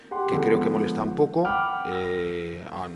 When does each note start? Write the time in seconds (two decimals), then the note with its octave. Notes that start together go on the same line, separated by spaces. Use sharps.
0.11 G4 F#5 C6
0.32 D3 F3 G#3 B3 A4
1.45 F#5 G5 B5 D6 F6
1.92 E6 A#6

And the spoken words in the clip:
que creo que molesta un poco. Eh,